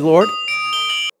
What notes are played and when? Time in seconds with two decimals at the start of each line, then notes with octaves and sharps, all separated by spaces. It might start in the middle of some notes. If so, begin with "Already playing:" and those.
0.21 D#6
0.48 D7
0.73 G7
0.90 F#7